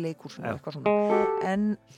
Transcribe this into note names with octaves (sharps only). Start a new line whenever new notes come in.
G#3
F#4 G4 A4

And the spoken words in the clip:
leikúsinu Já. og eitthvað svona. En,